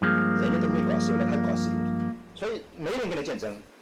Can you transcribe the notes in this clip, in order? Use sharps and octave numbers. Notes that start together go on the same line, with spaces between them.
G2 F3 G#3 A#3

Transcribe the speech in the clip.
人家都没搞石油了，他搞石油，所以没人跟他竞争，